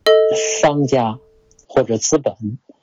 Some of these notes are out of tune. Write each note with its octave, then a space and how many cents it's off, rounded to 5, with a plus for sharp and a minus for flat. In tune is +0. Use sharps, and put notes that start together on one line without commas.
A4 +0 D#5 +15